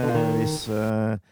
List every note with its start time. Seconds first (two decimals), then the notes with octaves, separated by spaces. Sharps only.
0.03 D3
0.09 F4
0.15 D#3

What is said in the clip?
hvis eh,